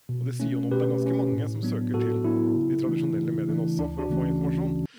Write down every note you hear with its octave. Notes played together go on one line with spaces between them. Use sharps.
B2
A3 C#4
B2 G4 B4
A3 C#4
A2
F#3 B3 D4
A2 F#4 A4
F#3 B3 D4 E4
C#3
E3 A3 D4
C#3
E3 A3 D4
D2 D4
D4 F#4
C#3 E3 A3 C#4